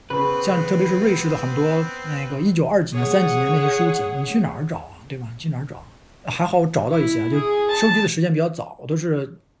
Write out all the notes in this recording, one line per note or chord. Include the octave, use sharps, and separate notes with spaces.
C#3 B3 C4 B4
G#4 C#5 F#5
E4
G#4
A5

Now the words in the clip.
像特别是瑞士的很多那个一九二几年、三几年那些书籍，你去哪儿找啊？对吧？你去哪儿找？还好我找到一些啊，就收集的时间比较早，我都是